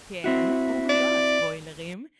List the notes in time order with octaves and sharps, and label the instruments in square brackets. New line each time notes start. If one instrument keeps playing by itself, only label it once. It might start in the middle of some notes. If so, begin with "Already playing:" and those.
[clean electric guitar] C4 E4 F#4
[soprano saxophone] D5